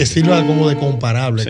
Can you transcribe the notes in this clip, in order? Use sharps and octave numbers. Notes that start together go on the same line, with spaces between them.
A#3 D4 A4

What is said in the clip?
Que sirva como de comparable, Sí.